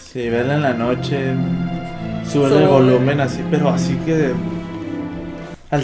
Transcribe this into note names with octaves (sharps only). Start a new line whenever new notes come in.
G#2 E3 F5
E2 C3 F3
F2 E3
A2 E3 E5
D5
E2 C3 E3 C5
G#4
G#2 F3
E2 C3 F3 E4
G#2 E3
F2 E3 D4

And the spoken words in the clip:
Sí, verla en la noche. Suben el Sube. volumen así, pero así que de- al